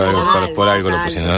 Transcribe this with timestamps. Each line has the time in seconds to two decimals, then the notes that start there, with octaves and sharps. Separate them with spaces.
0.06 B5
0.13 C6
0.28 D6
0.58 C6